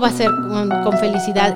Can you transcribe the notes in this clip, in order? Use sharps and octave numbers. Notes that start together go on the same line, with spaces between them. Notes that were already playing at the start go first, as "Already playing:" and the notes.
B2
E6
B2
F#3 F#5
E5
F#3
F#5
F#3 F#5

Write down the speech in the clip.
va a hacer con, con felicidad.